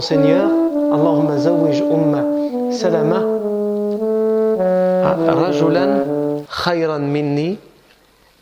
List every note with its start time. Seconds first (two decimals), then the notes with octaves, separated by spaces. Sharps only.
0.12 C#4
0.42 E4
0.71 D4
1.32 D4
2.50 B3
2.79 A3
3.39 G#3
3.98 A3
4.57 F#3
5.17 E3
5.46 D3
5.76 C#3
6.06 D3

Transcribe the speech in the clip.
Seigneur, Allahumma zawij umma salama rajulan